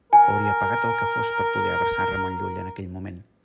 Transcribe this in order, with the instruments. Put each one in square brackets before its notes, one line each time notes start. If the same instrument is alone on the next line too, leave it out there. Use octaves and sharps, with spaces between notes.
[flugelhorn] A#4 [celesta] G#5